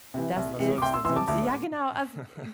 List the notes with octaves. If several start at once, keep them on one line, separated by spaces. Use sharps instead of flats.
C3 E3
C2
C3 E3
D6
C2 G5 C6
C6 E6
C3 E3 C6 E6
A5 D6
D2 A5 D6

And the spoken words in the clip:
das Was ist, soll es denn sonst sein? Ja, genau, also,